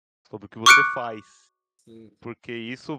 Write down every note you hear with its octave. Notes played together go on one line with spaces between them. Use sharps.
C#6 D6 F6 F#6 C#7 D7